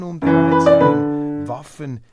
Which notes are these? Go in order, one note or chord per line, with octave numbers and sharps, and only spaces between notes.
F#2 E3
B4
D5
D3 B4